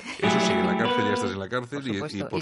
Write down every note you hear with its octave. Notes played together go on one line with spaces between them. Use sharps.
F#3 G3 A3 E4 G4 G#4
A#3 B3 B4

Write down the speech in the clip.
eso sí, en la cárcel ya estás en la cárcel Por y- supuesto, y, por